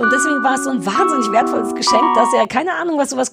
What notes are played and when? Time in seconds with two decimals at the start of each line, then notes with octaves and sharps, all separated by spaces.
0.03 C#4 F#4 D6 F#6
0.49 C#4 F#4
0.95 B3 E4 G4 C#6 E6
1.41 B3 E4 G4
1.87 B3 F#4 B5 D6
2.02 A#5 C#6
2.18 A#5 C#6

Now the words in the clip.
Und deswegen war es so ein wahnsinnig wertvolles Geschenk, dass er, keine Ahnung, was sowas